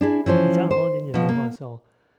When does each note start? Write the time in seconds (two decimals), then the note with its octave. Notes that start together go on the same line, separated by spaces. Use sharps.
0.01 D4 E4 G#4
0.26 E3 F3 C#4 C5
0.71 C5
1.14 B2 F3
1.29 A#3